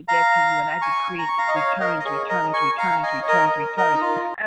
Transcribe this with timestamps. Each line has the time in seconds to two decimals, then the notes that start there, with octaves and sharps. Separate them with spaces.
0.08 F5 A#5
0.81 G#5 C#6
1.19 A#5
1.28 C#6
1.38 F5 A#5
1.48 D#5
1.55 C#5 F5
1.80 A#4 D#5
1.99 D#5
2.05 G#4 C#5
2.29 A#4 D#5
2.53 G#5 C#6
2.78 F5 A#5
3.03 D#5 G#5
3.23 C#5
3.28 A#4 D#5
3.77 A#4 D#5
3.94 D#4
4.01 F4